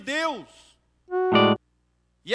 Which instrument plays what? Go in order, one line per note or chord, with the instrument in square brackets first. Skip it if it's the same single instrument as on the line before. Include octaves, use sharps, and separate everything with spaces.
[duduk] F#4
[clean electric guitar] A2 G#3 D5